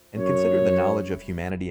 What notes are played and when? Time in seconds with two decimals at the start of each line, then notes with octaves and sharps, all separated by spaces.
0.17 F#2 C#5